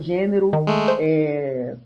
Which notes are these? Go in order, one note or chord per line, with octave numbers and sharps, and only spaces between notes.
D#3
G#3 A3
C5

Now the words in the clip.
gênero, é,